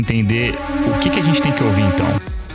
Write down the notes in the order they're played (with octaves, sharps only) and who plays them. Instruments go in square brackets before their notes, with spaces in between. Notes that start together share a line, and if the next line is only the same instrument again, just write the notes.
[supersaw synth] C#4 D4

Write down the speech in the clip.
entender o que, que a gente tem que ouvir então.